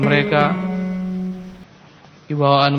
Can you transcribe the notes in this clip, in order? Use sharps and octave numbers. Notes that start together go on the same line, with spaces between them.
G#3
F#3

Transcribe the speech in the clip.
mereka kewibawaan